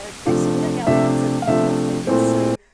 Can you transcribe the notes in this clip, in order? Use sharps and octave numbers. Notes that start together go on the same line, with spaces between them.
C3 F3 A3 D4
C3 F3 A3 D4 E5
F5
C3 F3 A3 D4 E5
A#2 A3 C4 E4 C5
A4